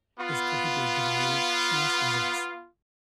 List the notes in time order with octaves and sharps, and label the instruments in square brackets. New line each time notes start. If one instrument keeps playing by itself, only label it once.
[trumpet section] B3 F4